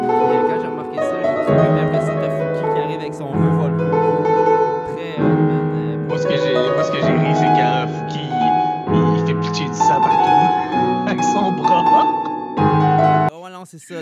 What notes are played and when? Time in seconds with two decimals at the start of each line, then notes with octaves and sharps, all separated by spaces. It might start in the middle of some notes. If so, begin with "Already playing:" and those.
Already playing: B2 G#3 F#5
0.09 A4
0.19 B4
0.29 A4
0.97 D#5
1.01 C#5
1.24 E5
1.36 D#5
1.47 E2 D#3 G#3 C#5
1.58 D#5
1.94 E5
2.07 D#5
2.17 C#5
2.40 B4
2.63 A4
3.32 G#2 E3 G#3
3.79 B4
3.92 A4
4.02 B4
4.25 A4
4.36 B4
4.46 A4
5.17 E2 D#3 G#3
6.09 B4
6.25 C#5
6.41 B4
6.55 D#5
6.67 C#5
6.78 D#5
7.02 E2 D#3 G#3 E5
7.25 G#5
7.36 F#5
7.46 G#5
8.30 F#5
8.41 G#5
8.87 G#2 E3 G#3
9.80 A5
10.03 A5
10.10 G#5
10.19 F#5
10.27 G#5
10.72 B2 F#3 G#5
11.18 G#5
11.64 A5
11.86 A5
12.57 G#2 D#3 G#3 G#5
12.80 F#5
12.98 E5
13.04 F#5